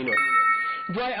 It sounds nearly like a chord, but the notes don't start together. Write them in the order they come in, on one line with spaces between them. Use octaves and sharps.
C#7 A#6 E6